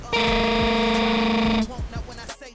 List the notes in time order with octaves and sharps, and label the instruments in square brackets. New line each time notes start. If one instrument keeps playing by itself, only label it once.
[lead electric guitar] A3 A#4